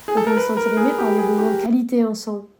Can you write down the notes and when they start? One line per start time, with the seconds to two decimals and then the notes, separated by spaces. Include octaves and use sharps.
0.08 G#4
0.17 A4
0.27 A#4
0.37 B4
0.57 A#4
0.77 G#4
0.99 G4
1.18 G#4
1.38 G4